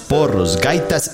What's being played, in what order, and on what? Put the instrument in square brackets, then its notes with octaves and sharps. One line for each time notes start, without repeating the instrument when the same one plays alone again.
[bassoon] G2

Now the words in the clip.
porros, gaitas